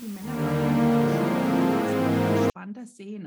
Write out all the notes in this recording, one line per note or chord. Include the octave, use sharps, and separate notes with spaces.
D#2 D3 G3 A#3
A2 F3 G#3 A#3
C4
G#2 E3 G#3
A#3